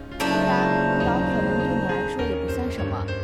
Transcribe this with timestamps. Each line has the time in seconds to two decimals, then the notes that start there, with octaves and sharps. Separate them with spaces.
0.20 F#1 C#3 F3 A3 D4 C5 A#5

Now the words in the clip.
当然，舞蹈可能对你来说也不算什么，